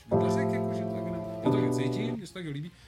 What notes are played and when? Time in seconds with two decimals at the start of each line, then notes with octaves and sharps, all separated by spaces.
0.11 A2 F3 A3 E4 G4
1.45 B2 B3 D4 G4